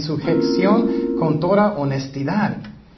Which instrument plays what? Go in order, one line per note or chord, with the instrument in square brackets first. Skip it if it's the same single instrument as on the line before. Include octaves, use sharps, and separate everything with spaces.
[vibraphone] A#3 C4 C#4 E4 F4 A#4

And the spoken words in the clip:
sujeción con toda honestidad.